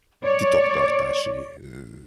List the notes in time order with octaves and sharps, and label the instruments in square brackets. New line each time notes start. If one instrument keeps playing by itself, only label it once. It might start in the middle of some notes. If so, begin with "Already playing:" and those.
[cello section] C#5 D5